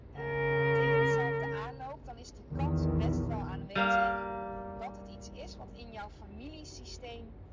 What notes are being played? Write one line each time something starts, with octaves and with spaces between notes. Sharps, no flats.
C#3 A#4
A#1 E2 D#3
G3 A#3 F5